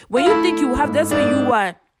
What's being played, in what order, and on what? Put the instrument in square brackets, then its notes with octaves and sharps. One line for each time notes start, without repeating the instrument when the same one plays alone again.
[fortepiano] F4
[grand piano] A3 [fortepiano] E4
[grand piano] A3
G#2
[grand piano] G#2 [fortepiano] D4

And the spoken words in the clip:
When you think you have, that's when you are